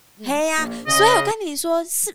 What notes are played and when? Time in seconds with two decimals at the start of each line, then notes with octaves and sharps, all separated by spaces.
0.57 A#1
0.87 C#3 D#5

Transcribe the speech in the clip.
嘿呀。”所以我跟你说是，